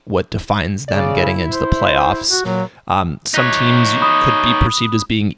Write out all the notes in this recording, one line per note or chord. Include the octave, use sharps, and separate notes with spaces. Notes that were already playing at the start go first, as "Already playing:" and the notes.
C#3 D5
E4
C5
F#4
A#2 F#3
D#4 C#5 F#6 B6
B5 D#6 E7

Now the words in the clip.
what defines them getting into the playoffs. Um, some teams could be perceived as being